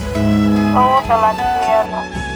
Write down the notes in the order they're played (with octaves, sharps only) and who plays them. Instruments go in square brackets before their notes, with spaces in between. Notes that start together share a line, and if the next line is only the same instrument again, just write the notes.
[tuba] G#2 [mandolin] E5
[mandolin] G#4
G#4
B3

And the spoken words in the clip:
toda la tierra